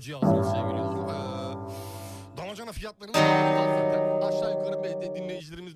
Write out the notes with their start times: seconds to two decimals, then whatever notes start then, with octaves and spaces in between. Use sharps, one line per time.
0.22 A1 G2
3.14 D#3 F#3 G3 D#4